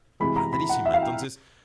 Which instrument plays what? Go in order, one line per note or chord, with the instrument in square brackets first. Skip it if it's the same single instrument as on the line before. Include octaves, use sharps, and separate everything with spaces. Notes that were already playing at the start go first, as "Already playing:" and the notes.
[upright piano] C3 E3 G#3 B5
A#5
B5
F#5
E5
F5
G5